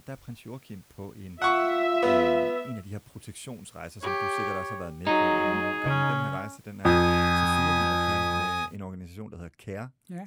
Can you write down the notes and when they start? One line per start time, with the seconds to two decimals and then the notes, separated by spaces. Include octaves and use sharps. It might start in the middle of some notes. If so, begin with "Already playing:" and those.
1.42 F4 E5 F#5 C#6
2.03 B3
4.02 G4 C#5
5.07 F#3 D#4 G#4
5.86 C#3 C#4
6.85 F2 G#5 D#6